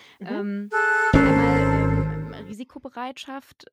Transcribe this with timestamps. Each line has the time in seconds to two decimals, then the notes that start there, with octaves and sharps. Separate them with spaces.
0.71 G#4 A4 F#6
1.13 G#1 C#4 A4 A#4 C5